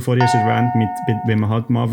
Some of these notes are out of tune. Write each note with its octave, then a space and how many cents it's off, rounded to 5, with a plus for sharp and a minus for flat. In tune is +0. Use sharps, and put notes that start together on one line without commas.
F#5 -25 A#5 -30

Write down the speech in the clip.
vorhin hast erwähnt, mit, wenn man halt mal